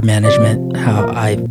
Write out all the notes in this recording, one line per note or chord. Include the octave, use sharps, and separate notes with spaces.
C3 F3 D5
A#2 F3 A#4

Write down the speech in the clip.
management, how I've